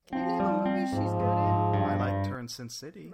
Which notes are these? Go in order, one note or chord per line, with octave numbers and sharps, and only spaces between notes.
F3 C4
G3
C4
G#2 F3
G#2
G#2
G2
G2